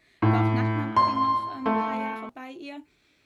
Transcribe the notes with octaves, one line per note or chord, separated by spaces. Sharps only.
A2
C6
A3